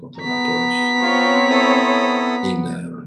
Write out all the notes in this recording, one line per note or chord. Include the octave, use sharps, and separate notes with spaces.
B3 A#5 B6
C4 F4 C#5
E4 A4 D#6